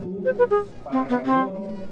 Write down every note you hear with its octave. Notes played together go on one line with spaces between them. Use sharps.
C5
B4
G#4
C4
B3
C4